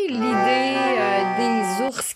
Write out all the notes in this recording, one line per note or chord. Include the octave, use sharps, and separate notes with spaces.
A2
A4
B2 G4
B3
B3 G4
F#4
B2
G4
F#3
F#3
F#3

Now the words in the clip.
l'idée euh, des ours